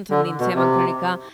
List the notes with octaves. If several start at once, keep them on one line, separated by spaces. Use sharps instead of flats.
D3
B2
C3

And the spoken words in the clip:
Ens endinsem en crònica